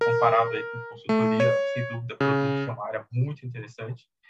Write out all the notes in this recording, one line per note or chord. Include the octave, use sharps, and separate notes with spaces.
A#4
A3
C#5
C#3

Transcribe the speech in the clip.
Comparado aí com consultoria, sem dúvida, produtos é uma área muito interessante.